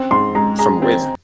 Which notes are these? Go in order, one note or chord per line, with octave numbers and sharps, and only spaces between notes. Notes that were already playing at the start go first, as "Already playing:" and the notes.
Already playing: C4
G#2 C6
G#3 A#5
G#4 A#5
C4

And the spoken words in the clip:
From where? It's-